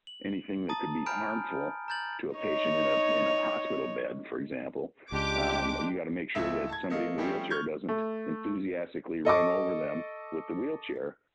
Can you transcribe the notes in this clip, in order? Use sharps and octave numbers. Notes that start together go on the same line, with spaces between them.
F#7
A5 A#5 D#6 A6
G#5 A#5 B5 F6 G6 D7
A#5 F6 G6 A6 F#7
D#4 C#5
C#2 G#3 D4 G4 D6
C#2 A3 E4 E5
A5 G#6
A3 A#3 D#5 F5
F3 G3 A3 C4 C#4 G4
C#6 F6 G6 G#6
A3
A4 D#5 C#6 D6